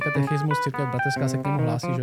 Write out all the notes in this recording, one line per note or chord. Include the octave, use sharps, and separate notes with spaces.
D5
C#3
G#4
B4
B3
G5
C3
G3
D#3
F3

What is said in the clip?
katechismus, církev bratrská se k němu hlásí, že